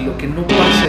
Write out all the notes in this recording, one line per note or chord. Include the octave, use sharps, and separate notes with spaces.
B2 E3 G#3 C#4 G4
D2 E3